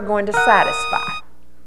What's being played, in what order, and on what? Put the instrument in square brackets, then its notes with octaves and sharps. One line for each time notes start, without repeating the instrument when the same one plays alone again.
[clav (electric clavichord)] A#4 F#5 [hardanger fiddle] D#6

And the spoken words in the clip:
going to satisfy.